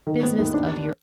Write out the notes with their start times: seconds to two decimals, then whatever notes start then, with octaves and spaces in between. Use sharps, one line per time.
0.07 D#3
0.23 B3
0.38 D#2
0.54 D4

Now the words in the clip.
business of your